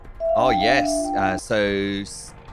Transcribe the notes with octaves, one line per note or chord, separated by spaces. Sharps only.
E5
F5
D4 G5
F5
D4
E5
F4
G5